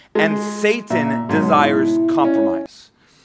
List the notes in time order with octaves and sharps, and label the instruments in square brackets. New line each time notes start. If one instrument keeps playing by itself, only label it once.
[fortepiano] G#3
A#2 E5
[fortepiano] G#2 B2 [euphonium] F#3
[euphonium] E4
[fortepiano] C#4